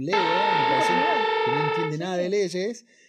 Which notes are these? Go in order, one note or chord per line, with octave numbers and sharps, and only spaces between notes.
A4 A#4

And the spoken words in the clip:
Lego, una Un persona consumidor. que no entiende Sí. nada de leyes.